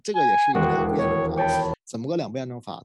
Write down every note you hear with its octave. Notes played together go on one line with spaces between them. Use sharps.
G#5
E1 D#2 D4 F#4
C#5
C#5 G5 A5 B5